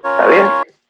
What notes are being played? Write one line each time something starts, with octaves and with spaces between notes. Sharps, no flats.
C#4 F4 A#4 C#5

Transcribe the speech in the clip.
¿Está bien?